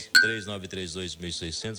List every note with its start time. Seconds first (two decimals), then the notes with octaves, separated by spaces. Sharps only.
0.15 F#6 G6